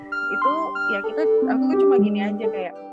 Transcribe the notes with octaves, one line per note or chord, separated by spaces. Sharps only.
F6
C6
F6
A4
C4
G4
G#3
A4